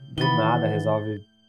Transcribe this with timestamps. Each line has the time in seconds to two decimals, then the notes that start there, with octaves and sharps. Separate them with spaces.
0.18 D#3 E3 B3 F#4 B5 A6 G7